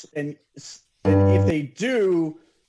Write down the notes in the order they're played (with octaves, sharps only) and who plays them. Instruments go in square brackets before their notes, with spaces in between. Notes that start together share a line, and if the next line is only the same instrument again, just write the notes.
[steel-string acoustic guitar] G2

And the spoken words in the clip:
And and if they do,